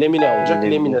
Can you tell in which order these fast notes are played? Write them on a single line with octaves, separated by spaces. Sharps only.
G#5 E5 B4